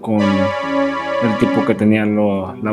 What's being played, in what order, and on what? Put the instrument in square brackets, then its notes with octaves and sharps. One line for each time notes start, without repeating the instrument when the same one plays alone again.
[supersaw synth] C#4 C#5 D5 B5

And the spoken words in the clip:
con el tipo que tenía la